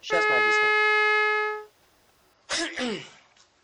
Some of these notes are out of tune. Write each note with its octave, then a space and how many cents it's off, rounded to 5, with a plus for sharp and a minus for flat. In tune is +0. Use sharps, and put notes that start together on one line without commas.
G#4 +40